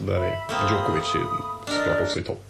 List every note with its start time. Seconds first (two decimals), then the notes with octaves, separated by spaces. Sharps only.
0.16 E5 B5
0.49 A3 A#3 C4 B5 D#6
1.67 D4 A#4 D5 D#5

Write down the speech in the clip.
Och där är Djokovic är såklart också i topp.